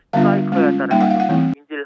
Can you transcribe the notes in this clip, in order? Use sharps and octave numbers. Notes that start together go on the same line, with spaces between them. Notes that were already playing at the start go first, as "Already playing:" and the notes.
D3 G3 B3 D4 F4 F5
G#3 C#4 F4
G3 A#3 D#4 G5
F#5
F5
F#5
E3 A3 C4 E4